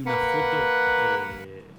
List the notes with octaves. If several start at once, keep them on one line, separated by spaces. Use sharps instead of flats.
A#3 B4 F#5